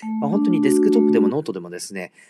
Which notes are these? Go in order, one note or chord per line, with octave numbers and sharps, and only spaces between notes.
A3
D4
F#4
A3